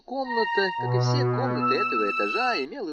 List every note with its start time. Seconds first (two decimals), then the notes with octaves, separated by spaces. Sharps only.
0.24 A#5
0.78 B2
1.54 E6
1.95 E6